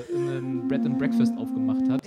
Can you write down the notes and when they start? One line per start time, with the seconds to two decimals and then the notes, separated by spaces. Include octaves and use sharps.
0.08 F4
0.40 C4
0.56 C4
0.72 A#3
0.87 C4
1.03 A#3
1.35 C4